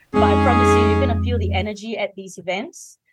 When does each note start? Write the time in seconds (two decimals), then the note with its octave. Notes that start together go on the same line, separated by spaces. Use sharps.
0.14 F2 G#3 C4 C#4 D#4 G#4